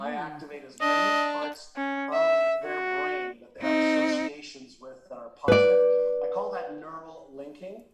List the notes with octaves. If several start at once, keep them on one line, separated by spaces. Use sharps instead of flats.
D4 D#5
C#4
E5
F#4
C4 D#4
B4 D5